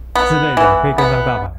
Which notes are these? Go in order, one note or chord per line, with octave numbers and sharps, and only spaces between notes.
B3
E3
B3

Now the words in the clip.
之类的可以跟上大盘。